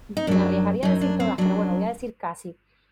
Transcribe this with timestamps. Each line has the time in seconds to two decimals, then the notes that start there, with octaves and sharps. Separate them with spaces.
0.17 D#4
0.27 F#2 F#3 D4
0.83 F#2 F#3 D#4
1.01 D4
1.20 C4
1.38 F#2 F#3 D4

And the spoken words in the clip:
me arriesgaría a decir todas, pero bueno, voy a decir casi.